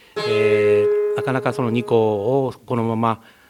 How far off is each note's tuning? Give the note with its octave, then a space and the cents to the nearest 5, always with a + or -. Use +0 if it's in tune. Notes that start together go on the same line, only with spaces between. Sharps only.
G#3 +0 A4 -35